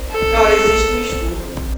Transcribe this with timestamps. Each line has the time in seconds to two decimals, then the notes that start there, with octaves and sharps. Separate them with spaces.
0.12 A4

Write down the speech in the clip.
Cara, existe um estudo